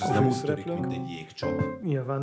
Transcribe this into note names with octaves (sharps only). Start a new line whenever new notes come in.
F#5
C3 D#3 F#3 G4 G5
C3 F#3 C4
F#2 D3 A3 C4 C5
C5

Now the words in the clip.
az nem úgy törik, mint egy jégcsap, Nyilván